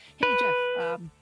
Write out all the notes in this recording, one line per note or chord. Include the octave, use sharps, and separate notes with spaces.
B4